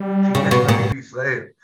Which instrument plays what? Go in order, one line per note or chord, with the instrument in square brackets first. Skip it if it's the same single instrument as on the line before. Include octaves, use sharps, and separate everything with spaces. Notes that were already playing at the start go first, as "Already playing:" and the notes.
Already playing: [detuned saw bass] G3
[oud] C#3
B2
A#2
[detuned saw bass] G3